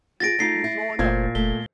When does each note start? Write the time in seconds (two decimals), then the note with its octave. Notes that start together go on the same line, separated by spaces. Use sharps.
0.20 F4 G4 G#4 A6 A#6 D7
0.39 A3 D#4 F4 B6 C7
0.64 E4
0.99 F#1 A#2 A3 C5 G#6
1.35 F1 A3 G7